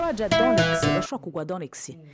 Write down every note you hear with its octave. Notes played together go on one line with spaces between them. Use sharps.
E4
E3
D3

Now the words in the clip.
baja l'excès bashobora kugwa l'excès.